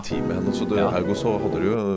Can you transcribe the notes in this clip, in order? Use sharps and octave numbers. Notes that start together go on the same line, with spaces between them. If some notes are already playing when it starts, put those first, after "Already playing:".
C#2 B2 G#3 D#4
A#2 G3 B3
D#2 C#3 E3 D#5
C#5
B4
C#2 C#3 E3 A#3 G#4
G#4
G4
E3 G#3 G#4